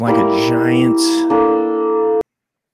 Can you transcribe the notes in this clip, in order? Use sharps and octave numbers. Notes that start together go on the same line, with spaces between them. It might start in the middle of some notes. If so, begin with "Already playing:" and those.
G3 A#3 E4 A#4
A#3 D4 A4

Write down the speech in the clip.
like a giant